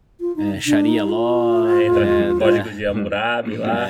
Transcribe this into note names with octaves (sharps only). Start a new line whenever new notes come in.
F4
D#4
D4
D#4
F4
F4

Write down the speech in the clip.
é, Sharia Law. É, entra é, no código de Hammurabi lá.